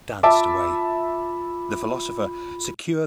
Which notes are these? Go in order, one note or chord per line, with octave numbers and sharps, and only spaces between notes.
F4 E5 A5 B5 D6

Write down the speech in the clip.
danced away. The philosopher, secure